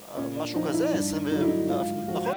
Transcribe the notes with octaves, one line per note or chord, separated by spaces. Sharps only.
A#2 C#4
D4
F3 D#4
E4
G2 D4
D3 F#3 D#4
E4
D#4
G#2 F4
F3 F#4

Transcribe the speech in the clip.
משהו כזה, 20, נכון?